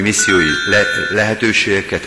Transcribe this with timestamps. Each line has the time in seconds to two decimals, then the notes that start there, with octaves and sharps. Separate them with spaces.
0.19 F#6
0.29 F6
0.39 A6
0.49 G6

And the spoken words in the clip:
missziói le- lehetőségeket,